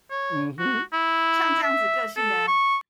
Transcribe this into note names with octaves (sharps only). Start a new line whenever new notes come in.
C#5
F#4
E4
E5
A4
C#6